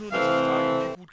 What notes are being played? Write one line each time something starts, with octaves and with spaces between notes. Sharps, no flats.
C3 E3 A3 C4 F5